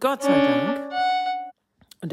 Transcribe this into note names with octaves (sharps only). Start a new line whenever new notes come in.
C#4 D4
F#5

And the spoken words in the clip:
Gott sei Dank, und